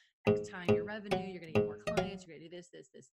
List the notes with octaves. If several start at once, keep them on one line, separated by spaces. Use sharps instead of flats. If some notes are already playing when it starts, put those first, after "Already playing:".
G#2
G#2
F#3 F#5
G#2
D#5
F#3 F5